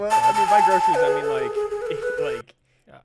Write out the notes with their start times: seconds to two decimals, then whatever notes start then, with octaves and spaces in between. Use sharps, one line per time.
0.11 A5
0.23 A5
0.34 A5
0.47 G#5
0.59 A5
0.71 A5
0.83 A5
0.95 B4
1.06 G#4
1.22 A4
1.38 G#4
1.55 G#4
1.70 G#4
1.81 B4
1.86 A4
2.02 B4
2.18 A4